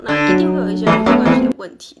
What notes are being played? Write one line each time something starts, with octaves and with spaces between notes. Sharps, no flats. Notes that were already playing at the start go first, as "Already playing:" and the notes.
D3
F#3
E2 E3 A3
F#2 F#3 B3
E2 E3 C4